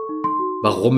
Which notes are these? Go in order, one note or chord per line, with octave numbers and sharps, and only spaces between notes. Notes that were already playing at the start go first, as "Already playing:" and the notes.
Already playing: A4 C#6
D#4
C6
F#4
F4